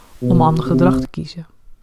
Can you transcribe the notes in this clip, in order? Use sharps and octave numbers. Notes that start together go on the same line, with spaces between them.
B2
C3